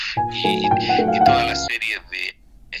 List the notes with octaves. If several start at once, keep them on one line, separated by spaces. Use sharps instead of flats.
A#2 G#5
F#3 A3 G#5
G#5
A#2 G5
F#5
F#3 A3
F5
F#5
C#2 F5